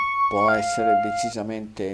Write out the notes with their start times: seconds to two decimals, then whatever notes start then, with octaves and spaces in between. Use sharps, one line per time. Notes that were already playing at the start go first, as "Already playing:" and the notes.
Already playing: C#6
0.48 F5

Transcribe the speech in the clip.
può essere decisamente